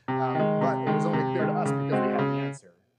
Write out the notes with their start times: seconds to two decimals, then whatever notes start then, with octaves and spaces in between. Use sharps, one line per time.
0.08 C3
0.35 D#3 G#3
0.61 C3
0.87 D#3 G#3
1.13 C3
1.39 D#3 G#3
1.65 C#3
1.92 G#3 C4 F#4
2.19 C#3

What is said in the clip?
Um, but it was only clear to us because we have the answer.